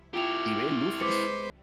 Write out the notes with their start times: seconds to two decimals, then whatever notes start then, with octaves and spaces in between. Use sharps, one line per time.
0.14 E4 F4 G4 G5 F7
1.00 G#3 B4 C5 D6 C#7